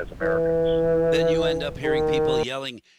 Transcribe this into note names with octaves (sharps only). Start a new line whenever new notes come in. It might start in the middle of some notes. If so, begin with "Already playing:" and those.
E3
D#3